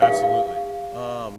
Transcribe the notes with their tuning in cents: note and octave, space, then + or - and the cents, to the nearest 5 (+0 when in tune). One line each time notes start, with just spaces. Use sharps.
G4 +45 F5 +0